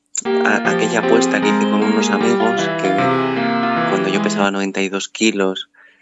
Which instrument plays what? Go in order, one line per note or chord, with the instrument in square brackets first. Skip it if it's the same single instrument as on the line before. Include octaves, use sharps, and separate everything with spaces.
[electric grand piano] A#3 [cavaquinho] G4
[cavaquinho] F4
[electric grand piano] F3 [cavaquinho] G4
[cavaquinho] G#4
[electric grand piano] C4 [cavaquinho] G4
[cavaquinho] G#4
[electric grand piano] G#3 [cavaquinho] A#4
[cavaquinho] C5
[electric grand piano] A#3 [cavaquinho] A#4
[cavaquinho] G#4
[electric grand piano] G3 [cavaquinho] G4
[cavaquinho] F4
[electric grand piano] E3 [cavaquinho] E4
[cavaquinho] F4
[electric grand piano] C3
[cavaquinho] G#4
[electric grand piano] A#3 [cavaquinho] F4
[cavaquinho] F4
[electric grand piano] E3
[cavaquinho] G4
[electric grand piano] G#3 [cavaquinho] G#4